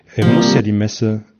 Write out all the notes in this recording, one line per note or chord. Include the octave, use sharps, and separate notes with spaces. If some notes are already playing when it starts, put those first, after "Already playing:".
C3 F3 G3 A#3